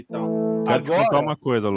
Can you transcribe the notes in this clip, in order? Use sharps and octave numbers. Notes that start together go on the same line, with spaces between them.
E3 A3